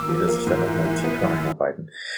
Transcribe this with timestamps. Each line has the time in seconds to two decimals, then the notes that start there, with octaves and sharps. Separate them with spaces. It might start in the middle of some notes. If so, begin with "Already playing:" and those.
Already playing: A#3 D6 E6
0.09 F3
0.28 A#3
0.47 G#2
0.67 E3
0.85 E3
1.04 B3
1.23 F#2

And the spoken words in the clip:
jeder sich dann nochmal tiefer einarbeiten.